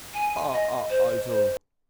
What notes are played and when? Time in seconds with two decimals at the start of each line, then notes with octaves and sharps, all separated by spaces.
0.14 G#5
0.51 D#5
0.89 C5
1.28 C5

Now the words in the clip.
Ah, ah, also,